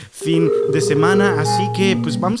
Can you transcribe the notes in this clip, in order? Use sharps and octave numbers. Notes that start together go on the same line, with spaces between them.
G4
G#4
B3 A#4
A#2 G4
G3 G#4
A#2 G#4
B3 A#4
A#2
G3 G#5
A#2
A#3
B2
G3